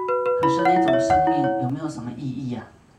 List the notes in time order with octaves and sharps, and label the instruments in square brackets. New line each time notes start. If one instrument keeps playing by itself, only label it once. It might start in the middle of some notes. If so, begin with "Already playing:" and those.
Already playing: [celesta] F#4 B5
B4
B4
E4 B5
C#5
F#5
E4
E5
C#5
C#5 F#5
E4
C#5